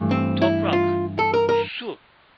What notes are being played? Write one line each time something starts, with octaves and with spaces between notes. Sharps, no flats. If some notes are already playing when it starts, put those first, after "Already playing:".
Already playing: G2 E3 A3
C4
E4
F4
A4
A#4
A#4